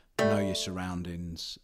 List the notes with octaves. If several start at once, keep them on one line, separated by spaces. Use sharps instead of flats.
G3 A3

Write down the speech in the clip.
know your surroundings.